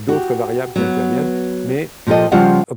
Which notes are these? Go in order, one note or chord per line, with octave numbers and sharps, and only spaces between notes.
F#4 G4
F#3 B3
A#2 F3 G4 A4 D#5
C#3 F3 G3 F4 F5 F#5